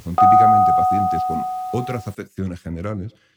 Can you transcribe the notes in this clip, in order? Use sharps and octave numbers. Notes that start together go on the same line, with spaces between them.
F#5 D#6